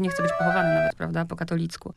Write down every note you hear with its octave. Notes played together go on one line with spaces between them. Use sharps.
C#5
D5
E5
F#5
E5 G5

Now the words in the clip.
nie chce być pochowany nawet, prawda, po katolicku.